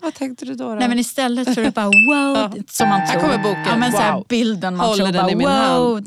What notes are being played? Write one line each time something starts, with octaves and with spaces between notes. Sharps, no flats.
E7
D#3 G5 A5